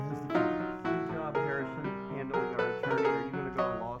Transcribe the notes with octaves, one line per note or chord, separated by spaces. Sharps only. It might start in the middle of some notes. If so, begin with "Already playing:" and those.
Already playing: G#3
D3
E4
F#3 D#4 F4
F#3
A2 E4 F#4
A2
E3 G#4 A#4
C3
G3
C3
F#3 G#4 A#4
F#3 A4 B4
C#3 B4
A#4
A4
C#3 G#4 A#4
F#3
F#3 C#5 D#5